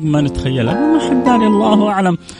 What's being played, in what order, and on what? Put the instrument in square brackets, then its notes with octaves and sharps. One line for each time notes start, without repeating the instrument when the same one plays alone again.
[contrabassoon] F2
[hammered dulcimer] A#2 G#5 A#5
[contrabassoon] F2
[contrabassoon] C#2 [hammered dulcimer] D#4 B5
[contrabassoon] F#2